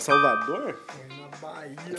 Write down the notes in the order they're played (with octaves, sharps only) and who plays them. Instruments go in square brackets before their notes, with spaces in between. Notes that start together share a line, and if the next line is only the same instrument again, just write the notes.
[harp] D6 D#6 G6 D7